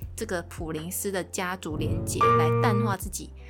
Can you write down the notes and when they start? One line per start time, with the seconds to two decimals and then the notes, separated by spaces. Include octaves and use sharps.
1.73 F#1 A2
2.21 A#2 A#3 D6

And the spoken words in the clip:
这个普林斯的家族连结来淡化自己